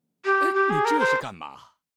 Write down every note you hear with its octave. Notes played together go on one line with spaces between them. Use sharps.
G4
G4
G#4
A#4
C5